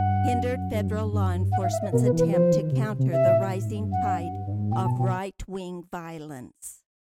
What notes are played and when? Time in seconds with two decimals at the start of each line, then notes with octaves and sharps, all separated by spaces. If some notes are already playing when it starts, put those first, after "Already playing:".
Already playing: G2 F#5
0.32 F#2
0.72 G2
0.86 F#2
0.99 G2
1.12 G2
1.26 F#2
1.39 G2
1.52 G#2 F#5
1.63 F5
1.72 E5
1.82 D#5
1.92 B2 A#4
2.05 B4
2.12 E3
2.18 B4
2.32 F3 C5
2.52 D#3
2.72 C3
2.99 C3
3.12 C3 E5
3.25 A2
3.39 A#2
3.52 A2
3.65 G#2
3.79 G2
3.92 F#2 F#5
4.06 G2
4.18 F#2
4.32 G2
4.46 G2
4.52 G#2
4.71 A#2 G5
4.85 B2 A5
4.99 B2 G5